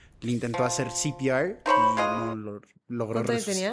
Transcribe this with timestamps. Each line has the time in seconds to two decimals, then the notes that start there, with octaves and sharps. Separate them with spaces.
0.54 F3
1.66 D#4 C5 C#5 B5
1.97 G#3 F4 D#5